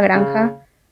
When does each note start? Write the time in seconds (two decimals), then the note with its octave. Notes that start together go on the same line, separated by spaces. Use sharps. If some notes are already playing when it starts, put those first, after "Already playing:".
0.15 C#3